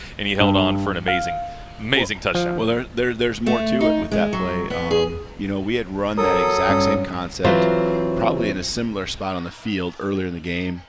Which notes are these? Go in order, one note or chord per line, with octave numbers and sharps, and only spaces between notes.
G2
F5
F3
A3
D#4
G#3
F#3
B3
G#4
F#3 A4 A#4 D#6
G2 C#4
E3 F#3 C4 F4 G4 C5